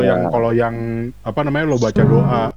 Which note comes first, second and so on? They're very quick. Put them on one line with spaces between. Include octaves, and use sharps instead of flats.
G#3 C#3 F#3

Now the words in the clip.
Iya. yang kalau yang apa namanya lo baca doa